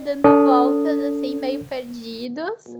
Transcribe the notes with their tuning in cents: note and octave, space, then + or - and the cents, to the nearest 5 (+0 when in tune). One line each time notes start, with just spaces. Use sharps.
D4 -40 A4 +15 D#6 -5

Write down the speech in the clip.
dando voltas, assim, meio perdidos.